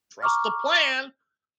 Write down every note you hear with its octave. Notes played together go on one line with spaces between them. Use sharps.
A#5 C#6 D6 F6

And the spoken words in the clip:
Trust the plan.